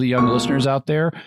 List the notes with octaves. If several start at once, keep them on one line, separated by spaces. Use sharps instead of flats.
C#2 B2 A#3 C#6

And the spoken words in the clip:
the young listeners out there.